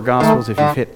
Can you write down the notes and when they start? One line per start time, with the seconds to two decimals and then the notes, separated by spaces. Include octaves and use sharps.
0.20 D#3 A3
0.58 D3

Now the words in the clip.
Gospels. If you've hit